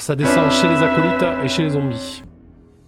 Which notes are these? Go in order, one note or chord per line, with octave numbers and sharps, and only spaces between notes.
F2 C#4 D4 B4 E5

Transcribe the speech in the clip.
ça descend chez les acolytes et chez les zombies.